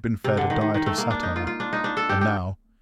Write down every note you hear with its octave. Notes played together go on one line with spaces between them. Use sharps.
C3
D3
D#3
D#3
D#3
A3
A#3
D4
D#4
F4
F4
D4
D#4
D4
A4
G4
G4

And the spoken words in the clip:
been fed a diet of satire, and now,